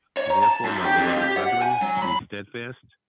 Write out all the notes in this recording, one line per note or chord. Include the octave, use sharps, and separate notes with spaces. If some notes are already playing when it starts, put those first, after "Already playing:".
C#5
A#5
A5
F#2
G4
F2
G4
F#5
G#5
F#3
B5